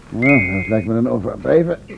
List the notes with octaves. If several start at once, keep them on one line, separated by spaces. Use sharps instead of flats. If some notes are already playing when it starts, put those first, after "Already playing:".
C7 C#7 D#7